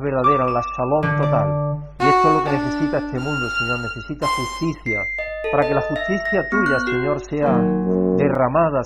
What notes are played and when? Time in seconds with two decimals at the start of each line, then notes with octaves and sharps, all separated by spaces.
0.24 D6
0.48 E7
1.03 D3
1.22 D5
1.99 F#4
2.46 D4
3.18 F6
4.22 C6
4.86 C7
5.19 D#5
5.44 A4
5.62 D#5
5.96 E5
6.25 A#6
6.52 B3
6.66 F#6
6.87 F#4
7.42 A#2 D#3 F#3
7.86 F#2